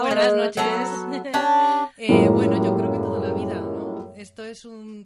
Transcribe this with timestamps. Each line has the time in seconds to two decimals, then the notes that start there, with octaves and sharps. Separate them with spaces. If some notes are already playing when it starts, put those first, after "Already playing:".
0.11 G#3
0.57 F#3 B3 A4 A#5
1.34 C#4 D4 G4
2.09 F#2 A2 F3 G3 G#3 A#3